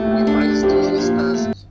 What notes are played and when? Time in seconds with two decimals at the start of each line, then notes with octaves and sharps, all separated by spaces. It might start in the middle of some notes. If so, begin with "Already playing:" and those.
Already playing: A#2 A3 G4
0.27 D4
0.63 F3 G4
0.81 G4
0.98 A#2
1.34 A3